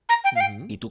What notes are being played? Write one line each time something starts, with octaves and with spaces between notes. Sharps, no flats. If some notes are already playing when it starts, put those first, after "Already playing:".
A#5
G5
F5
G5